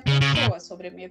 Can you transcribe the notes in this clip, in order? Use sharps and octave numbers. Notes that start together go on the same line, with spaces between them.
C#3
C#3
A#2